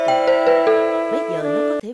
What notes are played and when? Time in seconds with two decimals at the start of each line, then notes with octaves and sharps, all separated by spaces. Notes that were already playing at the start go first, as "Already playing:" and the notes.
Already playing: E4 C5 D5 E5
0.08 G5
0.27 C5
0.47 B4
0.67 A4
1.44 D4